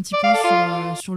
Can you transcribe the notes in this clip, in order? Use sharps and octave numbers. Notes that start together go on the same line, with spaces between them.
D5
F5
A4
F4